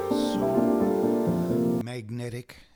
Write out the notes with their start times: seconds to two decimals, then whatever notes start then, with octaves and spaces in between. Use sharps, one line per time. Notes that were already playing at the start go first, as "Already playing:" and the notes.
Already playing: G4 A4 A#4 C5
0.10 A#3 D4
0.34 G3
0.42 E4
0.54 A#3 D4 F4
0.67 G4
0.80 G3 F4 A4
1.03 A#3 D4
1.27 F2
1.50 C3 F3 A#3